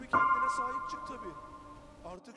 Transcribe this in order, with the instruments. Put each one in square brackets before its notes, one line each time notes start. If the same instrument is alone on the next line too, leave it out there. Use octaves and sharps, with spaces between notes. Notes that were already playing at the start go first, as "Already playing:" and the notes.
[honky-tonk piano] C6 D6 F6